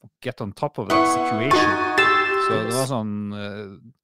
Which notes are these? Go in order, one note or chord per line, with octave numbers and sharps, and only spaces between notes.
B3 E4 C#6
D#4 F#4 G#5 C#6 A6
G4 C6 E6 A6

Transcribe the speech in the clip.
get on top of that situation. Så det var sånn eh,